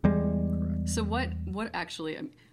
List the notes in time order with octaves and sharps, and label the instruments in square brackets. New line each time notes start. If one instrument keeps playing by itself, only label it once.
[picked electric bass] E2 G3 G#3